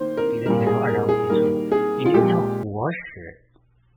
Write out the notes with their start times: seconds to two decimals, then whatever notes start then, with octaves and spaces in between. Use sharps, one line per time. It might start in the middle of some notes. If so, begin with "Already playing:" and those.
Already playing: D#3 A#3 C5
0.17 A#4
0.46 A#2 G3 A#3 A#4
0.67 G#4
0.88 A#4
1.09 G#4
1.30 D#3 G3 A#3 A#4
1.72 G#4
2.06 F4
2.14 A#2 G#3 G4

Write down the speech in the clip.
彼得前书二章五节说的，也就像活石